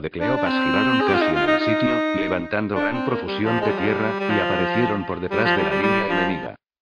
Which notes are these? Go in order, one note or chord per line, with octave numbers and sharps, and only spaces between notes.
D4
D4
C4
G#4
G4
F4
D#4
F4
D#4
D#4
D4
C4
A#3
G3
F3
G#3
G3
F3
G3
G3
F3
G3
F3
G3
G3
G3
F3